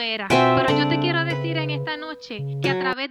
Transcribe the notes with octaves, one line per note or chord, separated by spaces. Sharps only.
B2 C4 F4 F#4 E5 G5 G#5
C#3 G3 D4 A4
B4
C#3
F#3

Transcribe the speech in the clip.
eras. Pero yo te quiero decir en esta noche que a través